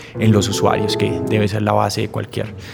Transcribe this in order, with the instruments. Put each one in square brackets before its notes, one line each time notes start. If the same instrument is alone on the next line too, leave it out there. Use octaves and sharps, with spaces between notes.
[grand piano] A#2 [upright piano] B4
[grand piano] C4
[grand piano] F#3 [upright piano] A4
[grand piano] A3 [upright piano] G#4
[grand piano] A#2 [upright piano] E4
[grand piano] C4
[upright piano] D#4
[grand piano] F#3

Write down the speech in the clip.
en los usuarios, que debe ser la base de cualquier,